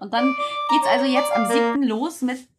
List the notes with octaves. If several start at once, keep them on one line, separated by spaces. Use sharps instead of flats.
D5
D6
A#5
C#5
D5
F5
A#3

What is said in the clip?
Und dann geht's also jetzt am siebten los mit